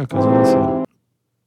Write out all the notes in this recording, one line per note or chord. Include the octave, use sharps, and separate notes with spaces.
G#2 C3 E3 C4